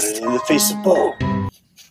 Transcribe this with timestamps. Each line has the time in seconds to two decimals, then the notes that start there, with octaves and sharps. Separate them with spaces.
0.22 D#5 C6
0.51 G#3
0.95 A#6
1.20 G2 C3 G4 B5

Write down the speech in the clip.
Face. put it in the face of Bo.